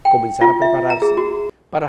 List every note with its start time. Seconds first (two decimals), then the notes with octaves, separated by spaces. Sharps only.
0.05 G5
0.41 F4
0.62 E5
0.90 A#5
1.02 G#4
1.17 F#4